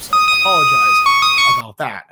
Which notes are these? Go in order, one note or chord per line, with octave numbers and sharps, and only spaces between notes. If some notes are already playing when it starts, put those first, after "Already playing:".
D#6
D#6
C#6
D#6
C#6